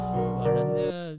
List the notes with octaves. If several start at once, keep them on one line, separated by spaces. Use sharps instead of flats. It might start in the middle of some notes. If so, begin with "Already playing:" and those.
Already playing: B1 F#3 G#4 D5
B2 F#4 A#4
D3 A#4 D5